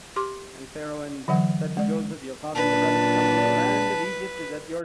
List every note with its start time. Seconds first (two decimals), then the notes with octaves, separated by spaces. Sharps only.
0.16 G4 C6 D6
1.28 D3 E3 F#3 F#5
1.77 G#3 D5
2.55 A#2 F#3 D4 B4 A5